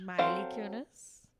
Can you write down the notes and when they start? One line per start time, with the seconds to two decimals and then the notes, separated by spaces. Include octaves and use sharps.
0.18 F#3 C4 A4 C5 F5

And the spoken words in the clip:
Miley Kunis,